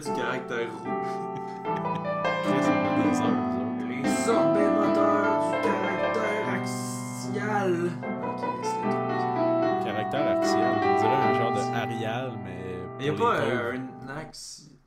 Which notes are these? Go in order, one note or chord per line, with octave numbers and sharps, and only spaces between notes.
C3 F#3 A3 A4
C3 F#3 A3 G4
A2 E3 G3 A4
B4
D5
C5
A2 E3 G3 D4
C4
C4
C4
B3
A2 F#3 A3 B3
A2 F#3 A3 C4
E4
D4
A2 F#3 A3 E4
D4
E4
A4
C5
A2 F#3 A3 B4
C5
D5
C5
C5
B2 G3
B2 G3
B2 F#3 A3 C5
B4
B4
A4
B2 F#3 A3 G4
F#4
E4
A2 G3 F#4
F#4
E4
A2 G3 F#4
F#4
F#4
G4
A4
B2 A3 G4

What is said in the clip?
du caractère roux. Chris, on a des armes, nous autres. Les sorbets moteurs du caractère axial. Ok, c'était trop, ça. Caractère axial, on dirait un genre Axial. de Arial, mais pour Y'a les pas euh, un axe...